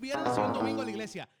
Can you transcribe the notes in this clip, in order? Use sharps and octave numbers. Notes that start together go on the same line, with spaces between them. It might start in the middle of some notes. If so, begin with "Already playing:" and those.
C#3
B2
G#2
A#2
A2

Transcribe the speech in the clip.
viernes y un domingo a la iglesia.